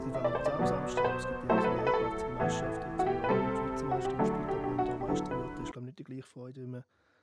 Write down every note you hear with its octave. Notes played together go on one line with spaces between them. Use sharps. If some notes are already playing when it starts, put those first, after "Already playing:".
Already playing: C3 E3 A3
E5
D5
C5
D5
B2 F#3 B3
B4
C5
F#3 A3 E4 C5
A4
B4
A4
B4
A4
A2 E3 B3
F#4
G4
B4
C3 G3 C4 A4
F#4
G4
D3 F#3 A3 D4 A4
A4
G4
G4
F#4
G4
D3 F#3 B3 E4 A4
B4